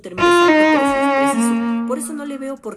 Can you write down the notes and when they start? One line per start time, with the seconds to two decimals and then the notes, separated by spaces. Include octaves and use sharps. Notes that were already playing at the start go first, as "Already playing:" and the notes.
0.19 F4
0.48 D#4
0.78 C#4
1.36 A#3